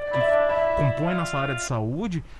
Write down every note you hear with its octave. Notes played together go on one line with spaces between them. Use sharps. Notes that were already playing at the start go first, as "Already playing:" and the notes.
Already playing: D5
E4 D5
E5
D4
E4 E5
F4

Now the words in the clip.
que compõem nossa área de saúde